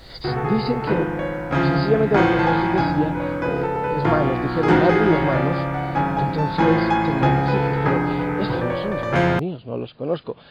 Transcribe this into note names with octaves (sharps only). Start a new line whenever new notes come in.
C#2 B2 F#4
A4
G#4
A4
A4
G#1 G#2 F3 B4
C#5
D2 C#3 F3
A1 A2 F3 F#5
A5
G#5
F1 F2 D3 G#5
G#5
B4
C#5
C#2 C#3 F3 B4
A4
A4
B4
B1 B2 F4
G#4
A1 G#2 F3 F#4
G#4
C#5
C#2 C#3 F3 D5
D5
F#5
G#1 F#2 C#3 G#5
G#5
A5
A1 A2 F3 G#5
G#5
C#2 C#3 F3 G#5
B4
A4
A4
F1 F2 D3 G#4
G#4
B4
A4
F1 F2 F3 B4
D5
C#5
D5
D5
F#1 F2 F3 F5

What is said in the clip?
Dicen que sencillamente porque Jesús decía, eh, hermanos, dijeron madre y hermanos, entonces tenía más hijos, pero estos no son hermanos míos, no los conozco.